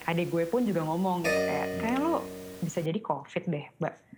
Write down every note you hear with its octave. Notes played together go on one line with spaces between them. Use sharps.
F#2 D5 D#5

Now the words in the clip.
Adik gue pun juga ngomong gitu kayak Hmm. kayak lo bisa jadi covid deh, Mbak.